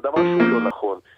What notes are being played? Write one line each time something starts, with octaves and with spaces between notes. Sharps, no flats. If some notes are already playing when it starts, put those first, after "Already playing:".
F3
A#3